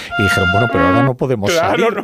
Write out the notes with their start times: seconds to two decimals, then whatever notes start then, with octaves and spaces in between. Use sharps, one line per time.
0.13 F5
0.73 C#4